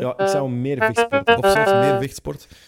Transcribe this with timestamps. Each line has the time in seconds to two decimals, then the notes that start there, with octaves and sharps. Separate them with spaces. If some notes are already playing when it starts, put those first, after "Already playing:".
0.19 G3
0.81 A3
0.97 A#3
1.12 C#4
1.28 A#3
1.44 G3
1.55 A3
1.66 G3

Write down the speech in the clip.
ja, ik zou meer vechtsporten. Of zelfs meer vechtsport.